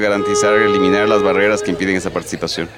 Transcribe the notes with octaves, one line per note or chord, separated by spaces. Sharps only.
G#4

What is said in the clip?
garantizar, eliminar las barreras que impiden esa participación.